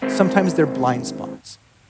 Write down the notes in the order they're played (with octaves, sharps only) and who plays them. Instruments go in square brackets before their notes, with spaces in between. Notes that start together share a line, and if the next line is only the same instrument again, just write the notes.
[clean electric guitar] D#2 G#2 C4